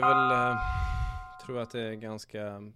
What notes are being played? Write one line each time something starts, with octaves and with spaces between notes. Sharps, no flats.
F#5 C6 D#6 F6